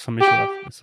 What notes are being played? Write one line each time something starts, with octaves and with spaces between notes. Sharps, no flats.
G4